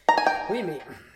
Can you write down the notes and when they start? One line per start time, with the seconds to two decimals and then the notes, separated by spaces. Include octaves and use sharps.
0.09 A#5
0.18 G#5
0.26 G5